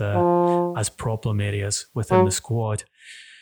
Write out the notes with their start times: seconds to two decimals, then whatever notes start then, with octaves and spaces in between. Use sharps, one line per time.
0.15 F3
2.11 F#3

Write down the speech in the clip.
uh, as problem areas within the squad